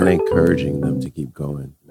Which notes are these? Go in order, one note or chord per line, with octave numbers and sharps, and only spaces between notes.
G4
A4
F2 C3 G3 C4 B4
C3 G3 C4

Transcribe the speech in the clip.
and encouraging them to keep going.